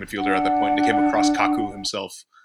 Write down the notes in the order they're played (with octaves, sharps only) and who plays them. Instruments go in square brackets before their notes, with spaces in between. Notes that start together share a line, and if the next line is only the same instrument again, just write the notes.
[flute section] D4 F#5